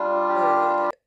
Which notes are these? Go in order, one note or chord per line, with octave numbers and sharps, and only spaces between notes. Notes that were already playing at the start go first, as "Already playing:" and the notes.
Already playing: G3 D4 F4
G4